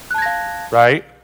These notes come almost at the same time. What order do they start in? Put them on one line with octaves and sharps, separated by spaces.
F#6 A5 G#6 A#6 F5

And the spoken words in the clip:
Right?